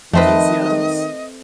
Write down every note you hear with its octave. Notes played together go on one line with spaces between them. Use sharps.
F2 D#3 A3 C4 B4 D#5